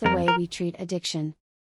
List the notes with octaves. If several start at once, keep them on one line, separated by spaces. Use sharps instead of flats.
F2 A#4
A#4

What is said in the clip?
the way we treat addiction.